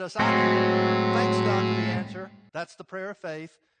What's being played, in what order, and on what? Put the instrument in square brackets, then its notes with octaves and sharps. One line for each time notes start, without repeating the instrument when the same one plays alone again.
[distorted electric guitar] A2 [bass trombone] F#3 [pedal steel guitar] G#3 C4 F#4